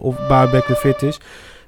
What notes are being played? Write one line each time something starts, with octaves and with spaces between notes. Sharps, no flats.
D5